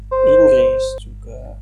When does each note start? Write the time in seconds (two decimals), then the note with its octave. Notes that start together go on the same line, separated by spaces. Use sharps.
0.11 C5